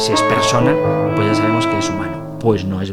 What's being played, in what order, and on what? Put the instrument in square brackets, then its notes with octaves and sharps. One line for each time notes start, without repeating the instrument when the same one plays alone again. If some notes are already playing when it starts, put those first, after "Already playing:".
Already playing: [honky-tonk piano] A2 A4
[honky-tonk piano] D#4 [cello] C#5
[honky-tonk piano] A2
[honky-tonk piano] D#3 [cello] B4
[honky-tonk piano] G#1
[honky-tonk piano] G#1 [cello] E4
[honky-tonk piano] D#3